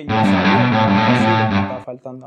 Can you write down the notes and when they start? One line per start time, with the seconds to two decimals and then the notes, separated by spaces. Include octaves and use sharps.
0.09 A2
0.24 G2
0.34 F#2
0.44 G2
0.56 B2
0.72 A2
0.87 G2
0.98 A2
1.08 B2
1.19 A2
1.50 G2